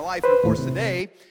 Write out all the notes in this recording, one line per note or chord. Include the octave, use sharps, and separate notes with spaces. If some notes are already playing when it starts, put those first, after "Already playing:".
B4 C5
D#2 A2
C3